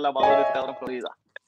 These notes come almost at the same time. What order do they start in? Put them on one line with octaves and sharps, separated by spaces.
D#5 G#5 C#5 E5